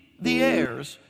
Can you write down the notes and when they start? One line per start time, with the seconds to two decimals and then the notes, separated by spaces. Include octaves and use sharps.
0.25 E2